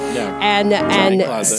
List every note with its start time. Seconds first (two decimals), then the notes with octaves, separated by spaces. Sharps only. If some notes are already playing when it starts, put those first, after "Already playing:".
Already playing: C#2 C#3 A#3 G#4 C#5
0.78 F#2 C#3 A#3 D#4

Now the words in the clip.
Yeah. and and closet.